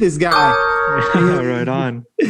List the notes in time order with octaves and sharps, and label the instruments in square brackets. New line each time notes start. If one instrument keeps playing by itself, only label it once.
[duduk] A#4 [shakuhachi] C#5 [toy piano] A5 D6 [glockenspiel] D#6 G6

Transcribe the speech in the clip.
this guy. Yeah, right on.